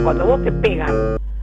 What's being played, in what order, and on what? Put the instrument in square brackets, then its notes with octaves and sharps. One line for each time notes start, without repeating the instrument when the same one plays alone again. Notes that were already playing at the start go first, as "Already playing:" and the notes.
Already playing: [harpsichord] A#2 [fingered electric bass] C#3
[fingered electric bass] C4
F3
C#3
C4
[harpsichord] A2 [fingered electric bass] C#3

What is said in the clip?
Cuando vos te pegan,